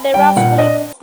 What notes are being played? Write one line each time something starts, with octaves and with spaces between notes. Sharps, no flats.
G3 G5
A#2 F#5
D4 D#5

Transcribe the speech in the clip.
der Ruffs überlebt jetzt